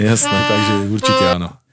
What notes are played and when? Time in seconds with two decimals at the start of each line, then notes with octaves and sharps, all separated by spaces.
0.24 D4 D5
1.04 C4 C5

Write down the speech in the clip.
Jasné. Takže určite áno.